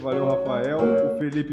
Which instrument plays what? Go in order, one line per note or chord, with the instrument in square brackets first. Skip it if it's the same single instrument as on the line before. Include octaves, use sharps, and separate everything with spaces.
[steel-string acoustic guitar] F#3
G#3
F#3 A#3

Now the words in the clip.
valeu Rafael. O Felipe